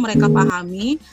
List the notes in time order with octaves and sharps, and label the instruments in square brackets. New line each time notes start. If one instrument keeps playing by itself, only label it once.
[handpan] D#3 A#3 C#4 G#4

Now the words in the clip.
mereka pahami